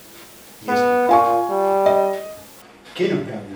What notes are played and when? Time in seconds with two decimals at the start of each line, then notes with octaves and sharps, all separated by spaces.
0.68 B3
1.09 A#2 F4 G#5 C#6
1.49 G3
1.86 D#5